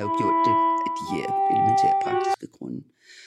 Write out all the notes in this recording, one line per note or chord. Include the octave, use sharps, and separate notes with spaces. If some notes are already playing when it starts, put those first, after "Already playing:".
E4
G4
F#4
G4